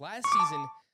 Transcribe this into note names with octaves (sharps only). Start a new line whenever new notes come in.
C#6
D6
A5